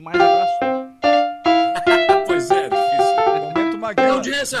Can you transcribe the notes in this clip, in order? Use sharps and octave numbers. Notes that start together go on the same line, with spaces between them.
F4
G4 F5
C4
D4 F5
E4 F5
F4 E5
G4
F4
G4
G4 F5
G4
A4
G4
E4
C4